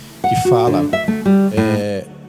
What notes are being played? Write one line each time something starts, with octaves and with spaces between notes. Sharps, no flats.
F#5
F#4
D3
E5
A3
G3
A2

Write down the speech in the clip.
que fala é,